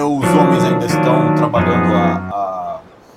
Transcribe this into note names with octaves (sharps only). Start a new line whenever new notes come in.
D#3 F3 F#3 A#3 D4
D#3 F#3 A#3 D4
F#2 F3 B3 D#4 G#4